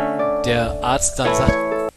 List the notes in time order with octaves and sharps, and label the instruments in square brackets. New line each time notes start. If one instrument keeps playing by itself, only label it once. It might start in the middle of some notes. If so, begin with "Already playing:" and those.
Already playing: [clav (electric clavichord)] D3 A3 C#4 [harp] E5
[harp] D5
[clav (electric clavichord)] E3 A3 E4 [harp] C#5
[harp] C#5
A4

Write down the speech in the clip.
der Arzt dann sagt,